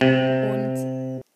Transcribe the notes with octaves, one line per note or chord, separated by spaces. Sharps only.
C3